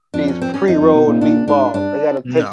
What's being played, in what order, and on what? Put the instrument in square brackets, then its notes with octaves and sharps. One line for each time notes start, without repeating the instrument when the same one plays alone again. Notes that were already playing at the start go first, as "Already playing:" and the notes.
[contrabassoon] F2 [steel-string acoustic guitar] D4
[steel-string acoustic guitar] C#4
C4
C#4
[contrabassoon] F2 [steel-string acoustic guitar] D#4
[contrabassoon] F2
B2
A#2
[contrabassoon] A#2 [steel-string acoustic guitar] D4
[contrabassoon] G#2 [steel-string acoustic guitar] D4
[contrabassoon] G2 [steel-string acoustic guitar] D4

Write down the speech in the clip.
these pre-rolled meatballs. They got to take No.